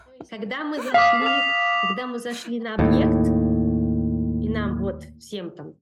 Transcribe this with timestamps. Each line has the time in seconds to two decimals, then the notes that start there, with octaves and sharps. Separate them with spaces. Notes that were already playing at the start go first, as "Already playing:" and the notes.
0.94 F5 D6 D#6 B6
1.26 F7
2.79 D#2 A2